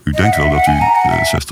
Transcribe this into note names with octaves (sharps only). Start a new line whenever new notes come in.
D#5
F#5
E5
F#5
G#5
A#5
F#5
E5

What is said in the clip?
U denkt wel dat u uh, eh,